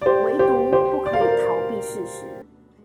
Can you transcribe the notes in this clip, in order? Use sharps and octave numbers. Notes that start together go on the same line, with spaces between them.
D5
G4 C5
G4 C5
G4 C5
D5
F5
A#4 D5